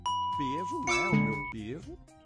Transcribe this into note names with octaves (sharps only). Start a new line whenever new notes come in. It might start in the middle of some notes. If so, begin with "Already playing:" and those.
B5
F4 D6 E6 C#7
D3 G#3